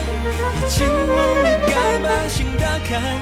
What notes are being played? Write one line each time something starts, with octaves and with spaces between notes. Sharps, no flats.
A#4
A#4
B4
C5
C#5
D5
C#5
C5
C#5
C5
C#5
E5
D#5
D5
B4
A4
A#4
A4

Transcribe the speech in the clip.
已经忘了该把心打开，